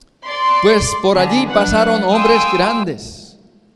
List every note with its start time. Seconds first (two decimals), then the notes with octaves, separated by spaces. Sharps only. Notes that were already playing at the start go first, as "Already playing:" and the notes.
0.25 D5 C6
1.10 D3 G#4
1.48 F#3 D4 B4 F#5
2.11 F5 G5 G#5 C6 D#6 E6